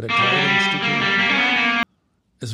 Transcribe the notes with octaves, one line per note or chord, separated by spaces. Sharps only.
A#3
G3
F#3
G3
A#3
G3
A#3
C#4
B3
A#3